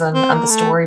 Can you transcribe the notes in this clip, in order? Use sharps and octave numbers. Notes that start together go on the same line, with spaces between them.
C4
A#3
A3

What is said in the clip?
and and the story